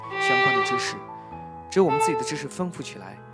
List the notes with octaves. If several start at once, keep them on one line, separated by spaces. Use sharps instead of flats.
G4
A4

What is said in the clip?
相关的知识。只有我们自己的知识丰富起来，